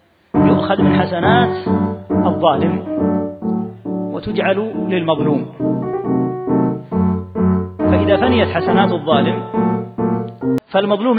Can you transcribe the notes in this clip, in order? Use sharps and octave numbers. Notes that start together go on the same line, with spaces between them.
G2 D3 F#3 D#4
G2 D3 F#3
G2 D3 F#3 F#4
G2 F#3 A3
G2 F#3 A3 D#4
G2 F#3 A3
D#4
G2 F#3 A3 D4
A2 F#3 A3
A2 F#3 A3 D4
A2 F#3 A3
A2 F#3 A3 D#4
C3 D#3 F#3 A3
C3 D#3 F#3 A3 D#4
D#4
F#4
G4
C3 D#3 F#3 A3 F#4
C3 D#3 F#3 A3
F#2 F#3 A3
F#2 F#3 A3
F#2 F#3 A3 D#4
D#4
D#4
G4
F#2 F#3 A3
F#4
A#2 F#3 A3 G4
A#2 F#3 A3 A4
A#2 F#3 A3
A#2 F#3 A3
C3 A#4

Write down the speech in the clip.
يؤخذ من حسنات الظالم. وتجعل للمظلوم. فإذا فنيت حسنات الظالم فالمظلوم